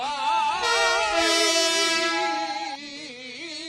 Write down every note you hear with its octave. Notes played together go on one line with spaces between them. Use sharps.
A5
A#4 E5
E4
G#5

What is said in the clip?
Ay,